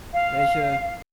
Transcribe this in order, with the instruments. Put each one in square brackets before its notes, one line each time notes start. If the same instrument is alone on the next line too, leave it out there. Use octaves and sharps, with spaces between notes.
[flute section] F5